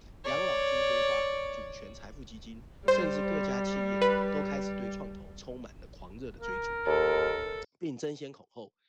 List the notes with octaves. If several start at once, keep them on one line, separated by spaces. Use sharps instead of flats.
C#5 D5
G3 C5
B4
A#4
D#2 A4